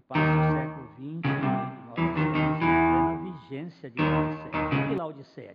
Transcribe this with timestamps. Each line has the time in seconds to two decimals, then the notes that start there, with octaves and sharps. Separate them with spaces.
0.15 D#2 D#3
1.25 C#2 C#3
1.42 C2 C3
1.98 E2 E3
2.16 D#2 D#3
2.35 D#2 D#3
2.62 E2 E3
3.99 D#2 D#3
4.54 D#2 D#3
4.72 C#2 C#3